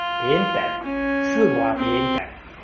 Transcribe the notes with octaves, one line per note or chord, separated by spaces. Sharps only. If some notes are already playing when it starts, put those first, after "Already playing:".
Already playing: F4
C#4
C4